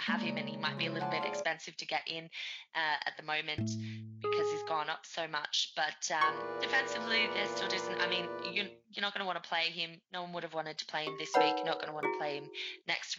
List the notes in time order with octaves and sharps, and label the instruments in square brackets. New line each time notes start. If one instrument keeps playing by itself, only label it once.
[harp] G#3 A#3 D4
C#3
C#3
F3 E4
F#5 G#5 A5 C6 D6 E6
G#4 D5 F5
[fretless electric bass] A2 A3
[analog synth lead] G#4
[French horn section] E2 A#2 [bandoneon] B4 D5 [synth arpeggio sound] C#6
[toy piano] G4
D#4 A#4 B4 C#5 F#5 B5
E4 F#4 G#4